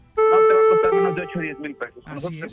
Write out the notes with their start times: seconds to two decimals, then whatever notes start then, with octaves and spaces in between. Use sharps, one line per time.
0.18 A4
0.83 A4
0.92 G4